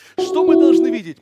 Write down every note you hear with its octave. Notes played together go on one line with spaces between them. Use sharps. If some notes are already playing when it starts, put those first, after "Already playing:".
F#4
E4